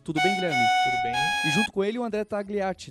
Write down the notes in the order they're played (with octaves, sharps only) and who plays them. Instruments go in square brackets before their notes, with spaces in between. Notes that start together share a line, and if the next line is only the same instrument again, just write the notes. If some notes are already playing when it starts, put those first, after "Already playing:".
[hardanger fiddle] F#5
F#5
G#5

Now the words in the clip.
Tudo bem, Guilherme? Tudo bem. E junto com ele o André Tagliati.